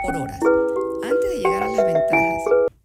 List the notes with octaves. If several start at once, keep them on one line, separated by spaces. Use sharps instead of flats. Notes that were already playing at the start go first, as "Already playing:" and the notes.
Already playing: G5
C#4
E4 G#4 B4
G4
B4
G4 G5
G5
B4 E5
E5
E4 G#5
G#4 B4